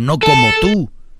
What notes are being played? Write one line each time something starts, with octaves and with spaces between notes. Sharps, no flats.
A4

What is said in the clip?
no como tú.